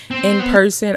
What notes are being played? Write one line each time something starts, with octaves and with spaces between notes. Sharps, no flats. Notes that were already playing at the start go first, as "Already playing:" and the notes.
C4
B3